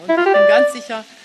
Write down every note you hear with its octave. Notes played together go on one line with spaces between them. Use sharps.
E4
F4
G4
D5